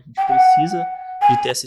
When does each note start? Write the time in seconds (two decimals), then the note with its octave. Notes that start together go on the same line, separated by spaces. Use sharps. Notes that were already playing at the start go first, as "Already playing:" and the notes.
0.17 G5
0.29 F#5
1.21 G#5